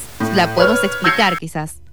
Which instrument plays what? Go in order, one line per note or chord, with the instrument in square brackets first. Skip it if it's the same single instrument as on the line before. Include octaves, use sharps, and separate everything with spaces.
[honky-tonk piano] A2
B4 C#5 F6
E6 G6 G#6 A#6 C7 C#7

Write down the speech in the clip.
la podemos explicar quizás?